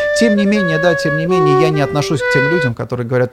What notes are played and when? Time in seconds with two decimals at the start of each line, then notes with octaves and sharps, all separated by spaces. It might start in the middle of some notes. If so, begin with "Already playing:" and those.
Already playing: D5
0.36 C#5
0.44 D5
0.54 C#5
1.28 F#4
1.72 G4
2.18 B4